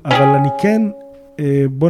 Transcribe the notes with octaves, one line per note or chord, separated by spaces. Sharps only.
C#4 G4 G#4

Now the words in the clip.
אבל אני כן, אה, בוא